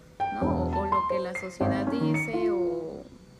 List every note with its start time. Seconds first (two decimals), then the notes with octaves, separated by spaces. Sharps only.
0.20 G5
0.41 E1
0.73 A5
0.92 C6
1.10 C5
1.35 C7
1.61 G#1
1.87 C#4
2.01 D#3
2.14 C#7
2.33 F4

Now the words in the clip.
¿no? O, lo que la sociedad dice o